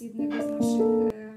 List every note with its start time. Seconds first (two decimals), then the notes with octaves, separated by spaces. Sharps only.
0.19 D4
0.39 D5
0.60 A#3
0.79 A4